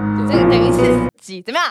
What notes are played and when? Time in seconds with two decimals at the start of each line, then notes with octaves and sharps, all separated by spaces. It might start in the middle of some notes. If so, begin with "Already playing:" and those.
Already playing: G#1 G#2 D#3
0.33 B1 A#2 F3
0.78 B3